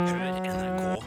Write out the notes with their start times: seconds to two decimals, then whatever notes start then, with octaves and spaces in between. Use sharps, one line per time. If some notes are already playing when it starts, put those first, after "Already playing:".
Already playing: F3
0.24 F#3